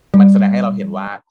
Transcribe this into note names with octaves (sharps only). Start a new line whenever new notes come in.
G3